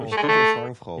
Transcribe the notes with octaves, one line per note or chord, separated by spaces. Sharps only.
A3
G#3
D3
A3